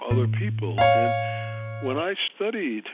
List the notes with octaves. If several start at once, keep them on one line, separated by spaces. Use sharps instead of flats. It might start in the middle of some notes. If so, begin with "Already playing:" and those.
A2
C#5 F5